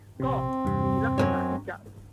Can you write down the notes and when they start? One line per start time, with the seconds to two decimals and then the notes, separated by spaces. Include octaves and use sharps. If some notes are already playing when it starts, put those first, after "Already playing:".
0.20 A#1 C3 C4
0.64 E2 G2 C3
1.18 F#2 A#2 C#5